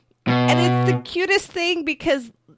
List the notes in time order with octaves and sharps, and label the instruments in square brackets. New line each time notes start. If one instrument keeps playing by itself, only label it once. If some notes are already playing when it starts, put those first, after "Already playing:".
[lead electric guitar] B2